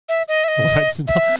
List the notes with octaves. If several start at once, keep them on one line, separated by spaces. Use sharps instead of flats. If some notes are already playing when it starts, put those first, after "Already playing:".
E5
D#5
E5
D#5
E5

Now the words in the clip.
我才知道，